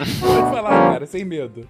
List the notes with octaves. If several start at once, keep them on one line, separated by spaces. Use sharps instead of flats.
D2 B2 F#4
F2 D3 F3 G3 A#3 C#4